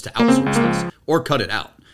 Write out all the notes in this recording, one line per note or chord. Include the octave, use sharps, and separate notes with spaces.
A#3
C#3 C4
C#2
A#3
F3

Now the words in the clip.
to outsource this or cut it out?